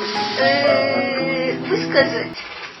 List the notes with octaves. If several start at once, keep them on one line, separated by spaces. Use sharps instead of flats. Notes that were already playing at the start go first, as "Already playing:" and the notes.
Already playing: G#3 A3 B5
G#3 G#5
B2 F5
D5
G#3 E5
B3
E3
C3
E3
B1 E5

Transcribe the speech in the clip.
э, высказать,